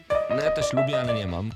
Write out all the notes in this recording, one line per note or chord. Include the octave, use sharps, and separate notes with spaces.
D5
D#5
D#5
D#5
D5
E5
D#5
D5